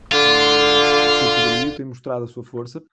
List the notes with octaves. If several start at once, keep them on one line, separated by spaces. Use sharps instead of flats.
D3 F4